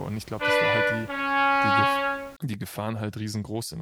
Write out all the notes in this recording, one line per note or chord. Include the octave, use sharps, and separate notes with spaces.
D4 B4
C#4